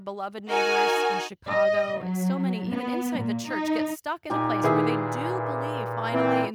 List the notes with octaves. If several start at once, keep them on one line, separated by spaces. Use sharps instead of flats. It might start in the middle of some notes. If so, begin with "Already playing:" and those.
D#4 F#4 A#4 G#5
D#5
F#3
B3
A#2
D#4
A#2 D#4 G4 G#5
D#3 E4 G#4 B4 E5
E3 C4